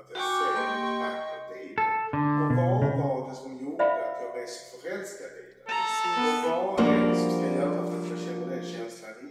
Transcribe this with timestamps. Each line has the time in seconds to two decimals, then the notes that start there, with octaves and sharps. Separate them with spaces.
0.15 F#4 G5 G#5 C#6 D6
0.56 A#3 G4 D#5 C6
1.78 A4
2.13 D3
2.50 B2
2.82 C#3
3.79 C5 D5 E5 F5 B5
5.68 A4 A#5
6.16 B3
6.77 F3 G3 A#3 D4 F#4 C5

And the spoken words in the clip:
att jag ser något vackert i den. Mm. Och vad var det som gjorde att jag blev så förälskad i den? Precis. Och vad är det som ska göra för att jag känner den känslan